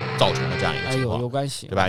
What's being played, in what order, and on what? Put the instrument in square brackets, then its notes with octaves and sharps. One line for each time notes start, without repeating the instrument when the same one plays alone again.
[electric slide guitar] C3 G3 A4
G4
G4
G4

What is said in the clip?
造成的这样一个情况，有关系，对吧？